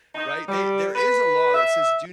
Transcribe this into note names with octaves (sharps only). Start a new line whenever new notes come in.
D#4
G3
B4
E5